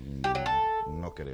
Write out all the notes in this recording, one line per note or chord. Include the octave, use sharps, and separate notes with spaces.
G4
F#3
A4